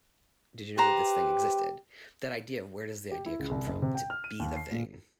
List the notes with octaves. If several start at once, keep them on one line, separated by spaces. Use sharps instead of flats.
G4 B4 C5 A#5
G4
E4
C#2
C2
F#1
C3
G5
F6
D#7
D#2
C7
A#2